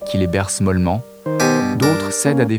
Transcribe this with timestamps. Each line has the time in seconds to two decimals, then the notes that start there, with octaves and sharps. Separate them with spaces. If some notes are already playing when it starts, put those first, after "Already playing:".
1.26 D#3 C5
1.40 B2 G4 G#5
1.62 G2
1.83 D4 A#4
2.26 A#3 C#4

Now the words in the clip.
qui les berce mollement, d'autres cèdent à des